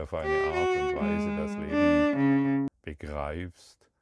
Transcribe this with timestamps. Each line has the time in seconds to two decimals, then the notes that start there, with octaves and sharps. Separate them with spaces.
0.24 G4
0.54 F#4
0.99 G#3
1.71 D4
2.17 C#3